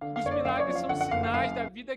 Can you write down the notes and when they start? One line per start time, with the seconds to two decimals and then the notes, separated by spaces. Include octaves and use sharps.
0.01 D3 F5
0.16 F5
0.23 F#1 C#5
0.31 D5
0.45 F#2 F5
0.56 D5
0.60 C#5
0.68 F3
0.75 F5
0.89 D3 F#5
1.01 F#5
1.11 F#1 F5
1.23 F5
1.34 F#2 F5